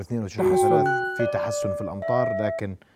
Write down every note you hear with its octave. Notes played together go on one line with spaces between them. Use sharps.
F#4
G5
F#6
D5
E5